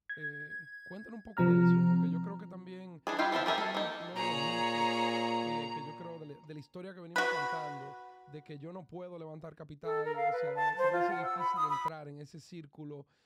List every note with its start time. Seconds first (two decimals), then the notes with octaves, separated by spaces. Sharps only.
0.10 G#6
1.37 C3 F3 C4 A#5 F6
3.07 E3 D4 G#4
3.19 G3 F4 E5 F5 G5
3.32 F3 C4 F4 E5
3.46 G4 G#4 A#4 E5 G#5
3.58 A4
3.75 A#3 D#4
4.15 A#2 G#4 C#5 A#5
7.16 F#4 B4
9.85 A4
10.05 A#4
10.16 F5
10.32 B4
10.55 A5
10.78 C5
10.93 F4
11.10 F#5
11.24 E6
11.39 B5
11.57 D#6
11.70 B5